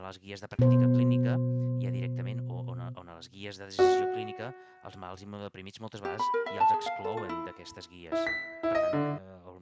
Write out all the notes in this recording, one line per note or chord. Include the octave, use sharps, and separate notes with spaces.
B2 C5
F#4
G4
B5
A#4
E5
A5
G#4
F5
A4
F4
E4
E4
B6
E4
D#5
D3